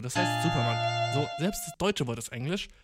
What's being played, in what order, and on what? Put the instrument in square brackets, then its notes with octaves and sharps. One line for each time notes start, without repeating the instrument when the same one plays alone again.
[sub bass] A#2 [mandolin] D4 D#5 G#5 [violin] F5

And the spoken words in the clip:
Das heißt Supermarkt. So, selbst das deutsche Wort ist Englisch.